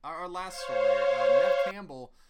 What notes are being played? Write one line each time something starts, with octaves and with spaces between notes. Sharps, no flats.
C5 C#5 F5